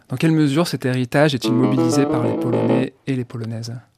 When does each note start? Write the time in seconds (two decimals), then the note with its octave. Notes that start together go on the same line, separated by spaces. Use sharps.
1.43 A2
1.62 G#2
1.77 E3
1.92 D3
2.09 D#3
2.23 A1
2.37 E3
2.51 A1
2.69 A1